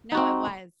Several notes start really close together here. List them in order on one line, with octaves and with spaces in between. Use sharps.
D#4 F#4 C4